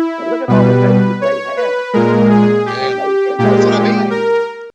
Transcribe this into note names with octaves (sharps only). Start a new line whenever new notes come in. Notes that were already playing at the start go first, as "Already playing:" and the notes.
Already playing: E4
B2 G3 B4
C#5
B4
A#2 G#3 A#4
G#4
G4
A#2 G#3 G4
A#4